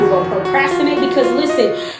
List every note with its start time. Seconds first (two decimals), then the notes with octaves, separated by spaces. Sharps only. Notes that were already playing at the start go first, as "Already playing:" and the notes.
Already playing: F2 D#3 F#4
0.45 F#4
0.71 F4
0.97 F#4
1.24 F4
1.50 D#5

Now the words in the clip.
were gonna procrastinate. Because listen,